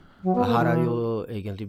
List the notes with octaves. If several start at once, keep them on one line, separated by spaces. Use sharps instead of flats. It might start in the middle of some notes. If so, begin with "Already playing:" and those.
F#3
B3
A#3
E3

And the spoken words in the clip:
Her er jo egentlig